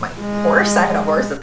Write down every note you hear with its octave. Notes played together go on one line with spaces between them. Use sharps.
G#3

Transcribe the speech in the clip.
my horse. I had a horse at